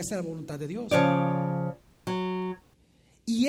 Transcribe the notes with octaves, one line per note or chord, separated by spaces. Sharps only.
C#3 F3 C#5 D5
F#3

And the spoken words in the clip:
a la voluntad de Dios. Y